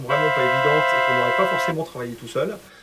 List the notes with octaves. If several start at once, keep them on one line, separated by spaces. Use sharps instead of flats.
C5 E5 F5 B5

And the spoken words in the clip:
vraiment pas évidentes et qu'on n'aurait pas forcément travaillé tout seul.